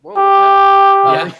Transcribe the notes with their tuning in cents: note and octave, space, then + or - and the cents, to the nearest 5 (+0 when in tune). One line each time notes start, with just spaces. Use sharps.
G4 +5